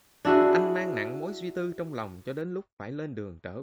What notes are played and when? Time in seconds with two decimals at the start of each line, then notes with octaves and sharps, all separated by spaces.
0.25 D4 E4 F#4 G#4